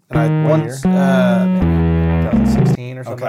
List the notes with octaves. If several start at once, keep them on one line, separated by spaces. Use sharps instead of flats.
D#3
F#3
E2
C2 G#3 A#3
C3 D#3 F#3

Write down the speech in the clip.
And I What once uh, maybe uh, 2016 or something Okay.